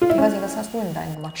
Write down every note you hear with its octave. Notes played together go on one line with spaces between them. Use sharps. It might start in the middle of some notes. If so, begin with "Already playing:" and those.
F4
E4
C#4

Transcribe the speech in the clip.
Ich weiß nicht, was hast du in deinen gemacht?